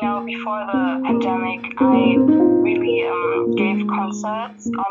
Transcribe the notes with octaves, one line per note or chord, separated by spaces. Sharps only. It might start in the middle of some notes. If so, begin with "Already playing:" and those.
A#3
C4
A#3
C4
A#3
A#3
C4
D#4
F4
A#4
A#4
F4
A#3
G#3
A#3